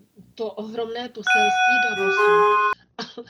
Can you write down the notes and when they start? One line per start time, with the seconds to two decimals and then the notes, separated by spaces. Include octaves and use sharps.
1.27 F#5 F#6 D#7
1.96 G4
2.17 G#4 C6